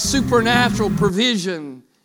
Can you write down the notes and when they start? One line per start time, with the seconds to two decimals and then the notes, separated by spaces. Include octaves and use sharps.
0.04 F1 F2 G3
0.20 C3
0.36 A#2
0.53 B2 G3 G#3
0.71 G1 G#3
0.89 D3 E3 F#3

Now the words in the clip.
supernatural provision